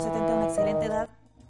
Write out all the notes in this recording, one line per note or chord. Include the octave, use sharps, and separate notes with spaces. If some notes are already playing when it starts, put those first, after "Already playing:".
Already playing: E3
D#3 D#5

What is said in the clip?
70 es una excelente edad